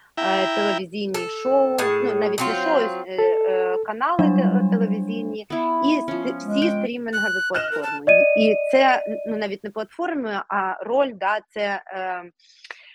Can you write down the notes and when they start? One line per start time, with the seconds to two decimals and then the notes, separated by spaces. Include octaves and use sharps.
0.17 E4 E5 G5 A#5
1.14 A4
1.78 A2 G#4 A5
2.38 F#3 C4 F4
3.18 A4
4.19 F#3 G3 D4
5.50 B3 E4
6.08 F3 C#4
6.43 G#3
6.62 G5
7.13 F#6
7.54 D#5 F6 F#6 E7
7.72 A#4
7.83 A5
8.07 D5 D#5 D#7